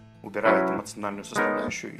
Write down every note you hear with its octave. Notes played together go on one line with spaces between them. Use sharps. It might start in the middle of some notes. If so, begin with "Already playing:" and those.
F#3 C#4 E4 B4
G#3 B3 D#4 A#4 C#5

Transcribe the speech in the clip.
убирает эмоциональную составляющую.